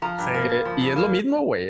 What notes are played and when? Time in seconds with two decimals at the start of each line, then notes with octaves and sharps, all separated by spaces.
0.02 F3 A#5
0.18 G2
0.34 A#3
0.49 G2
0.65 F3
0.81 G2
0.96 A#3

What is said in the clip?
Sí. Y es lo mismo, güey.